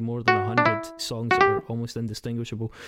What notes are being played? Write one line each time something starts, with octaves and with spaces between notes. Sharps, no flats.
F#4
D4
E4
F#4
G4